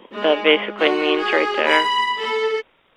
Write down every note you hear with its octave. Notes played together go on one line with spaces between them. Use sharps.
G#3
F#4
G#4
B5
A4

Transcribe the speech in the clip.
that basically means right there.